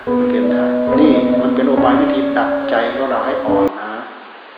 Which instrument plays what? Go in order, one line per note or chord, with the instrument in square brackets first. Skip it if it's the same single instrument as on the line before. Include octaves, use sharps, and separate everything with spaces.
[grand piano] B3
[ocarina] D5
D#5
[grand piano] B3
C4
[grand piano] C#4 [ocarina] D5
[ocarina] D5
C#5
C5
[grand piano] D4 [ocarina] B4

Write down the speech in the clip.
มันเป็นได้นี่มันเป็นอบายวิธีดัดใจของเราให้อ่อนนะ